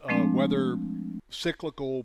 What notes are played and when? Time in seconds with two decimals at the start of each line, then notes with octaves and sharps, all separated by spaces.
0.08 F3 G#3 A3 C4 D4